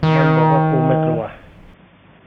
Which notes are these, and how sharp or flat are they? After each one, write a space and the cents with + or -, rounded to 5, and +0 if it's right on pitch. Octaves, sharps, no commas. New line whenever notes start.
D#3 +25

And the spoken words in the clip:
มันบอกว่ากูไม่กลัว